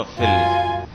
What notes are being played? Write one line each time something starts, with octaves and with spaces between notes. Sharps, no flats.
F#2 F4 G#5